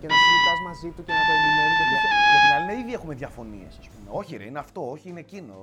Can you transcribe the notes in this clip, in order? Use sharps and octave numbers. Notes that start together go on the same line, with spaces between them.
B5
A5
G#5